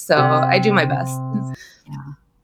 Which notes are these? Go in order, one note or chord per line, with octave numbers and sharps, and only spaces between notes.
C3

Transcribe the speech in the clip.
So I do my best. Yeah.